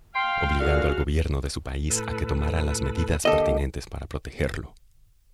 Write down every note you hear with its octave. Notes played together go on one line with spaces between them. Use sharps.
F5 G5 C6
A#2 D3 F#4 G#4 F5
A2 A4 B4
D3 A#3 G4 A4 D#5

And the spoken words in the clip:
obligando al gobierno de su país a que tomara las medidas pertinentes para protegerlo.